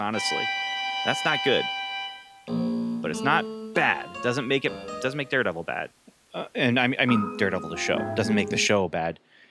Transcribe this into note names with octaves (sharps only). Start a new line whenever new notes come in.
G5 B5
A#1
A3
F4
C#5
G2
D#5
G#3 B3 D#6
F4 G5
G#2 E5 G5 G#6
G#3 G4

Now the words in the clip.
Honestly, that's not good, but it's not bad. It doesn't make it doesn't make Daredevil bad. uh, and I, I mean Daredevil the show doesn't make the show bad,